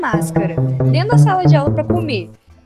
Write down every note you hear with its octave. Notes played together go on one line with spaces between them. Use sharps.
E3
E3
C3
C3
D3
D3
A2
A2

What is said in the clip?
máscara dentro da sala de aula pra comer